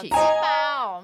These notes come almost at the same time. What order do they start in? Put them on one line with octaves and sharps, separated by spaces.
A#5 G#5 D#5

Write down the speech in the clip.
好鸡巴哦！